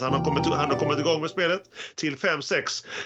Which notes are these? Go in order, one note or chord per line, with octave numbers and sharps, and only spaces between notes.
E2 C#3 F#3 A#3 G5
A#5
C#3 G3 B3 F#4 A#4 G5
F#5
A#2 F#3 B3 E4 G4 D5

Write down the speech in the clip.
Han har kommit, han har kommit igång med spelet till 5-6.